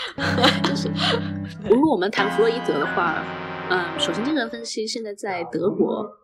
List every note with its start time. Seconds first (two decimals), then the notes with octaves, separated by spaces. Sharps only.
0.18 G2 E3 C#4
2.17 F2 G#3 B5 G6
2.81 F#2 D#3 C4 F#6 G#6
3.96 D4